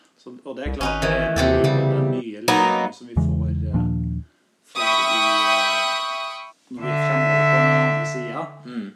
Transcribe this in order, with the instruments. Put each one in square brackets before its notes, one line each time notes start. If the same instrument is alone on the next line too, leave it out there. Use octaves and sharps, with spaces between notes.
[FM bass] C2
[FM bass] G#1 [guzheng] C#4 D#4 B4
[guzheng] D#3 E3
[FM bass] D#2 [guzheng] C3 G4 A4
[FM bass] C#3 [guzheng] G3 G4
[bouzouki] F#3 A#3 B3 D#4
[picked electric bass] E2 C#3 E3 G#3
D#2 A#2 F3 D4
[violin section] E5 G5 B5 C#6 D#6
[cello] D3 E5